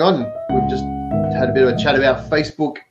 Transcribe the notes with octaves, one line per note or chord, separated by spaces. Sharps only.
D#5
E5
C#2 C#3 G#3 C#4 F#5
G#2 D#3 G#3 B3 E5
F#5
E5
B1 A2 F#3 A3 D#5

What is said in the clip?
on. We've just had a bit of a chat about Facebook